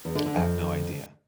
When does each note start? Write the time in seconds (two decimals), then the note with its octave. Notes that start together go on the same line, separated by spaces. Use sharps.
0.05 E2
0.15 D3
0.26 D3
0.36 F2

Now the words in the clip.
I have no idea.